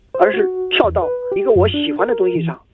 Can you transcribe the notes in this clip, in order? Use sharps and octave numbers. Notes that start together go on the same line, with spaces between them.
C5
F#4
E2
B4
G4
F#2
D4
A#4
E3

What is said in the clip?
而是跳到一个我喜欢的东西上。